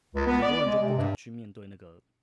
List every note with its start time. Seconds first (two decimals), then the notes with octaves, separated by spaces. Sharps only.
0.15 C#2
0.27 B3
0.43 D5
0.66 G#3
0.82 C3
0.97 G2